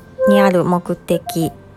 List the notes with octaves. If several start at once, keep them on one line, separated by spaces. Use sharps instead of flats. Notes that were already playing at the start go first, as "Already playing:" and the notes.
C5
C#5
F5
F5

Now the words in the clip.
にある目的